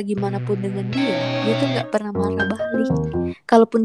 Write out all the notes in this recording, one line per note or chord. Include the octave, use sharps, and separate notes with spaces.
B2
C#4 D#4 C#5 E5 G5
F#2
G6
D#5
C4
D#2
F2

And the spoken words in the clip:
gimana pun dengan dia dia tuh nggak pernah marah balik kalaupun